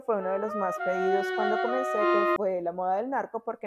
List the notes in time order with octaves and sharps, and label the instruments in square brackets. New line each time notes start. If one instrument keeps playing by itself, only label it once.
[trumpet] A4
D#5
[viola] F#4 [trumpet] F5
[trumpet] F#5
F5
D#5
[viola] F4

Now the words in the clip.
fue uno de los más pedidos cuando comencé, que fue la moda del narco, porque